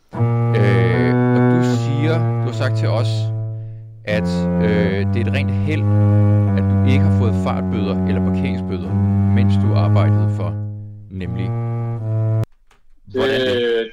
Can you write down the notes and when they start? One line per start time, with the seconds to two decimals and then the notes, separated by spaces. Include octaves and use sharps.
0.15 A#2
0.94 B2
1.73 A#2
2.52 A2
4.10 F2
4.89 G2
5.68 G#2
6.47 G2
7.27 F#2
8.85 G2
9.64 G#2
11.23 A#2
12.02 A2